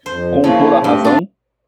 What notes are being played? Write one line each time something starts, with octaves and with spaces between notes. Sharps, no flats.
F2 C5
C#3 F3 A#3 E4 C#5
G2 A3 C4 G4
D4 F4